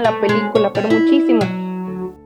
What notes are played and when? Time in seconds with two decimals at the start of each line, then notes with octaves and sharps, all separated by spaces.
0.05 A3
0.29 G#3
0.55 C#5
0.75 G3
0.90 E4
1.41 F#3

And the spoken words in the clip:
la película, pero muchísimo.